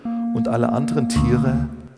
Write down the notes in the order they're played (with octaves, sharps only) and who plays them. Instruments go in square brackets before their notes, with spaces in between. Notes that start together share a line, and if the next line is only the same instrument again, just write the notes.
[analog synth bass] A#3
[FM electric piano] D2